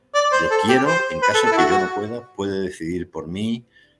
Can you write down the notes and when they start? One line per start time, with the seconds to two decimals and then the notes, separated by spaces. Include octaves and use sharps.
0.14 D5
0.32 C5
0.51 A4
0.69 G4
0.86 C5
1.22 B4
1.34 A4
1.46 A4
1.52 E4
1.58 F#4
1.71 F#4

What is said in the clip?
Yo quiero, en caso que yo no pueda, puede decidir por mí